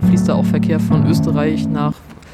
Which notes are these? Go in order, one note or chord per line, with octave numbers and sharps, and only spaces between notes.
A2 F#3 A3
D#3 A3 C#4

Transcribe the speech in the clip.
fließt da auch Verkehr von Österreich nach